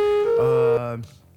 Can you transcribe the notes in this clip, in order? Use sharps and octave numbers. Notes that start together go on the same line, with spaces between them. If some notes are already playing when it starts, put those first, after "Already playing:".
Already playing: G#4
A#4